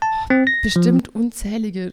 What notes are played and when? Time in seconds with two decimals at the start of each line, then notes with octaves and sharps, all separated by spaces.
0.02 A5
0.30 C4
0.47 A#6
0.76 F3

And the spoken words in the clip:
Bestimmt unzählige.